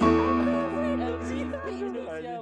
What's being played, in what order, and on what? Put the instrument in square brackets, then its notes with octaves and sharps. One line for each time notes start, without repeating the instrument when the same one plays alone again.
[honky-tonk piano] E2 A3 E4 C#6